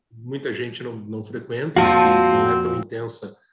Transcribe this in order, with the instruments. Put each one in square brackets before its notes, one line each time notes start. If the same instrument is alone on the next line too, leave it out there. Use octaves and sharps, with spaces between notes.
[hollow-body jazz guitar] F2 A#2 [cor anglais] C4 [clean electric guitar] F#4 [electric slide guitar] F5 A5